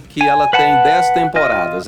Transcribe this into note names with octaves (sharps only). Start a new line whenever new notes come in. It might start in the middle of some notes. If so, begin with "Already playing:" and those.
G#5
B4 F#5 A5 B5
F4 D#5